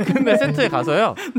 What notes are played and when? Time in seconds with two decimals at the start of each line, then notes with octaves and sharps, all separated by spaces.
0.07 C#4
0.26 D#5
0.44 D3
0.64 E4